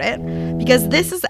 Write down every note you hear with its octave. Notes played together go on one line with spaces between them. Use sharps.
E2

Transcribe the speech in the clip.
it because this is